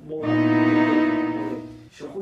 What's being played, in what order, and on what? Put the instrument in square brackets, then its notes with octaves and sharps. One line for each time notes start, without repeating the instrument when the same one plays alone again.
[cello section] A#2 B3 D#4 E4